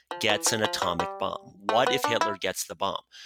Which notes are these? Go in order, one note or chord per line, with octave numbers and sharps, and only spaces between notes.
F3
E3
F3
F3
G3
G3
A3
B3
D4
E4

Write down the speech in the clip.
gets an atomic bomb? What if Hitler gets the bomb?